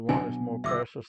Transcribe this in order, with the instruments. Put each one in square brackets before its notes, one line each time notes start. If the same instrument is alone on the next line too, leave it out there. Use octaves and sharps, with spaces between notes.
[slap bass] B2 F#3 D4 [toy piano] G#5
[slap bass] F#1 [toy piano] E5 D6 E6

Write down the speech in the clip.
One is more precious